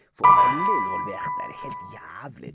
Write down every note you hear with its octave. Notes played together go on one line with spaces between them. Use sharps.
B5 D6